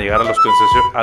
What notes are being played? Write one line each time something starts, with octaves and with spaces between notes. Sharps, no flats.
D#6
E5
E6
B5